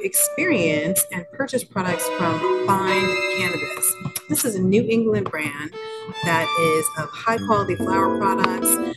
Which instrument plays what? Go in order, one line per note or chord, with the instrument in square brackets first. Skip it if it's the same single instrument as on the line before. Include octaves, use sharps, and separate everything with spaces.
[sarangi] D5
[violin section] D#4 B4 [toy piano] C5 E5
[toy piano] F4 F#4 D#6
[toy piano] F4 F#4 D5 [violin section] D#6 E6 C7
[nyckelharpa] A4
A5
D6
[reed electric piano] G2 [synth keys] G#6
[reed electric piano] A#3 E4 A4 [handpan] C4 G4
[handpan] B4
[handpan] B3 [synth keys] E4 E6
[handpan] F4 D5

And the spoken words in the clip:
experience and purchase products from Find Cannabis. This is a New England brand that is of high quality flower products